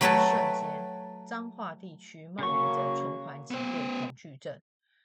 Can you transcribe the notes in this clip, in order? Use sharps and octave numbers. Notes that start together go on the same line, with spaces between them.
F#3 A3 B4 C#5 G5 A5
C#3 F#3 A#3 C#4 C#6
B3 C5